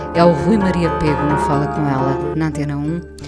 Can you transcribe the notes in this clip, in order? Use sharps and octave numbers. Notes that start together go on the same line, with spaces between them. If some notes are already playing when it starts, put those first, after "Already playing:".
Already playing: F2 G#4 B4 C#5
F3
F2
C#4 A#4 C#5
F3 B4 D#5
F3 A#4 C#5
G#4 B4
G#3 F#4 A#4
D#4 F#4
G#3 C#4 F4
G#3
F3 D#4 F#4